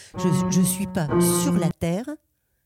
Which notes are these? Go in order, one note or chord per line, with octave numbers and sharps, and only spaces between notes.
F#3
F3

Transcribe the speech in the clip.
je je suis pas sur la terre